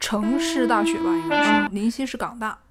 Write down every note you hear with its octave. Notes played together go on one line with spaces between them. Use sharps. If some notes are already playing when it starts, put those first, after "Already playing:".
E4
D4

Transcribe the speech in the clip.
城市大学吧，应该是。林夕是港大。